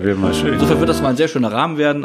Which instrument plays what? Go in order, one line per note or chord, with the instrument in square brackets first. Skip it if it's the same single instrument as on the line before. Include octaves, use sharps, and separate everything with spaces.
[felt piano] D#2 [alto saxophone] D4
[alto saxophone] D#4
[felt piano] D#2
[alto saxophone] E4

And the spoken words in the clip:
Ja, wäre mal schön. Insofern ja. wird das mal ein sehr schöner Rahmen werden.